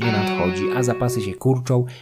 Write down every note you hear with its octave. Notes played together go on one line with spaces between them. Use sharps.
F#4 A#5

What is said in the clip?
nie nadchodzi, a zapasy się kurczą,